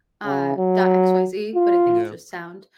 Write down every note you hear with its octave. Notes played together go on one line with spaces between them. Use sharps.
C#3
F#3
F4